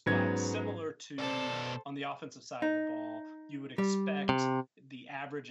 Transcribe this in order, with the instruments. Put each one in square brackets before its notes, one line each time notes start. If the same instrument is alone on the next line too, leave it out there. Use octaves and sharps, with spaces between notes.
[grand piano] G#2 F#3 B3 C#4 G#6
[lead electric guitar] B2 D5 [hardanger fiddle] A4 C5
[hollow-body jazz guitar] D#4
G3
[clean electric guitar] C3